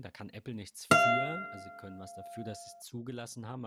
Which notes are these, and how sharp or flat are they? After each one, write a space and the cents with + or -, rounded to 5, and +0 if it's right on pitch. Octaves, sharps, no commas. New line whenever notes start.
F5 -20